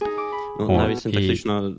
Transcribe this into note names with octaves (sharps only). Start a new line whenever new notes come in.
D#4 G#4
D6
B5
B2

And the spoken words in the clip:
Ну, От, Навіть синтаксичного і...